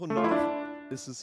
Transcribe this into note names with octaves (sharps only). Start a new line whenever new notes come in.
A3
F4
E4
D4